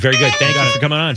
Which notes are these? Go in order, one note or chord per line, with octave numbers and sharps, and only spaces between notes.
D#5
G#4
D5
C#5